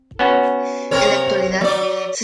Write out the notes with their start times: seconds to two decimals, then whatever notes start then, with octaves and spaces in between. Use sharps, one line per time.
0.19 B3 C#4 F#4
0.91 C3 A#4 C#5
1.61 F#3 D5